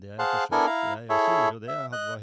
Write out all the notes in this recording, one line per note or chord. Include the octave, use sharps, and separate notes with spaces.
G#4 C5 F5 F#5 A5
B3 D4 E4 A4 A#4 G#5
E4 F5 A#5
E4 G#4 A4 C#5 E5
E5
D#5 F#6